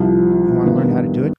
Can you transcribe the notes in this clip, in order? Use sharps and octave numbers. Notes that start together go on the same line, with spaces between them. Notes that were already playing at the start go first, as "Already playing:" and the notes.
Already playing: C2 C3 F3 C4
G2 D#3 B3